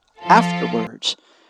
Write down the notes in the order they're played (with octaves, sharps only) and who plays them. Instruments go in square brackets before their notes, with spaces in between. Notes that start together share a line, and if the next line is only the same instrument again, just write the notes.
[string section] F3 F4 A4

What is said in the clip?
afterwards.